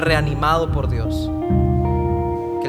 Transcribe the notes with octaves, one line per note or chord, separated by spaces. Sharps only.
A1 D3
F1 C#2
E1 A#1
A#1 D#2 C3 G3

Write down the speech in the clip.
reanimado por Dios, que